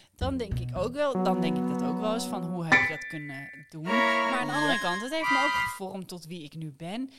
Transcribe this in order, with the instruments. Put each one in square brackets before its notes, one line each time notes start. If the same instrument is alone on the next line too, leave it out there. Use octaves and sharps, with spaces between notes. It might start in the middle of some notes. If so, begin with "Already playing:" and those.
[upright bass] F2
B2
E2
[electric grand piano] F#3 [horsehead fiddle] B3
[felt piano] A6 B6 C#7 D7
[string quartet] A#3 E4 C#5 A#5 F6
C6 G#6 A#6
B5 C6 D6 D#6 F6 G6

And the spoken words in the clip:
dan denk ik ook wel, dan denk ik dat ook wel eens van hoe heb je dat kunnen doen. Maar aan de Ja. andere kant, het heeft me ook gevormd tot wie ik nu ben.